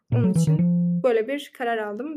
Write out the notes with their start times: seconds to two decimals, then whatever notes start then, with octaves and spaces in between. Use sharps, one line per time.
0.12 A#2
0.24 F#3
0.35 E3
0.47 D#3
0.59 F3